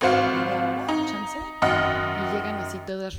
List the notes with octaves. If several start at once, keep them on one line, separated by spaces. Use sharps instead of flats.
G#1 F#4 C5 F5 F#5
D#4
F#2 D#3 D#5 F#5 F6